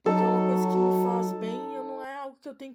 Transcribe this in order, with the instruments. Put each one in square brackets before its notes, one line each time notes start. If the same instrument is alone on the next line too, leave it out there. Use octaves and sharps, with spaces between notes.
[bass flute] F#3 [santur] D#4 A4 [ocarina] F#4